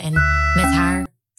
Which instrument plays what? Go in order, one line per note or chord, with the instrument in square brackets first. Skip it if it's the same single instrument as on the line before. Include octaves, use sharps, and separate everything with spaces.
[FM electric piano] D2 [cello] E5 [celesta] F#6
[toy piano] C#4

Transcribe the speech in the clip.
En met haar